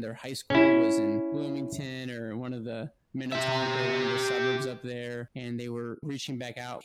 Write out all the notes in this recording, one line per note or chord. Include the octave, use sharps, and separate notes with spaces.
C#4 E4
G4 E5